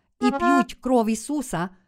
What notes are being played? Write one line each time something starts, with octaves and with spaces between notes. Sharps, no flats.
G#4
C#4
F4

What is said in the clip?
і п'ють кров Ісуса,